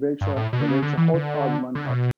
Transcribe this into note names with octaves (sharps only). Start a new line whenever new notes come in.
G2
A2
B2
D3
C#3
D3
E3
D3
D3
C#3
B2